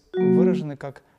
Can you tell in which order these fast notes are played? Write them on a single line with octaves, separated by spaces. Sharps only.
F#4 F#3 A#3